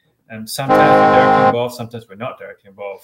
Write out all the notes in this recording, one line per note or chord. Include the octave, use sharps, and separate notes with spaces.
G#2 D#3 G#3 C4